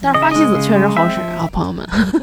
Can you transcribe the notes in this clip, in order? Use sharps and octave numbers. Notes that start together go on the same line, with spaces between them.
C#3 D#5
E5
G#3 D#5
C#3
G#3
C4 E5
F3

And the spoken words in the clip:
但是花西子确实好使啊，朋友们。